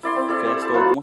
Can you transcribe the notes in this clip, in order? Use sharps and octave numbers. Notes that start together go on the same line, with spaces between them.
E4 D5 C6
C4
E4 A4 D5
G4 A4 C5
A4 A5
F#3 B3 D#4 F4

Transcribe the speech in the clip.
festa ou alguma